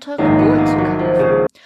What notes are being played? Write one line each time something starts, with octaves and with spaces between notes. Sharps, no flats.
A#1 G#2 D#3 G#3 A#3 D#4
B3
A#3
F#3
F3
C#3